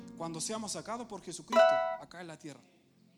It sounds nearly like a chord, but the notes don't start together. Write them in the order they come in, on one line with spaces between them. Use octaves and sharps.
B5 E5 F#5